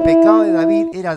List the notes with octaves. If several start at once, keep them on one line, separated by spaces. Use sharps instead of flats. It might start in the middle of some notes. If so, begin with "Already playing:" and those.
Already playing: E4
E4